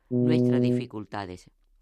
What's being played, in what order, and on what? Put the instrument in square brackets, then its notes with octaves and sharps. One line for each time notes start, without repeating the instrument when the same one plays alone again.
[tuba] B2